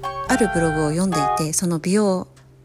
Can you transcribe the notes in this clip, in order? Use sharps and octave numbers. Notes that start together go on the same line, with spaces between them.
C#5 G5 C#6
A3 F5 G5
F#4 G#4 D#5 G#5